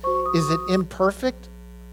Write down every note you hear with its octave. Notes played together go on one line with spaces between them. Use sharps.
F#4 C5 C#6
D#6
D#6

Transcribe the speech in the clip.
Is it imperfect?